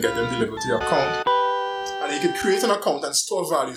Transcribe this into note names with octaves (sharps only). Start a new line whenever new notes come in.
F4 B5
A5
F#4 A4 D#5
G4 B4